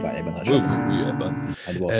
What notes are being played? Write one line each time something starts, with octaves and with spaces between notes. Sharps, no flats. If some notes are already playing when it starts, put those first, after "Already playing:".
Already playing: A3
D3
C#3
A#2
C#3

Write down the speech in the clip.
bonne, elle est bonne, Rachel. Oui, oui, oui, elle est bonne. Allez voir ça.